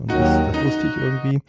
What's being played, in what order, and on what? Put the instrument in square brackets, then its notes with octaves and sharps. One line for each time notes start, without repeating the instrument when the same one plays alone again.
[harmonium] D#2 D#3 F#3 [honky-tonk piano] D#4 F#4
[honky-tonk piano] D#4